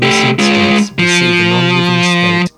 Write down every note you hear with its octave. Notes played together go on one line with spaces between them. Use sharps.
A3 G4
G#3 F4
F3